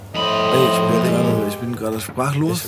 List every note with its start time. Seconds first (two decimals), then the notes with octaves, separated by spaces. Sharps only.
0.15 F2 A2 C5 D#5 B5
1.04 G#3 G4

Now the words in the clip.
Ey, ich bin gerade, ich bin gerade sprachlos.